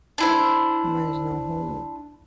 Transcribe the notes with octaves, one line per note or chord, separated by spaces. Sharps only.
D4 E4 C5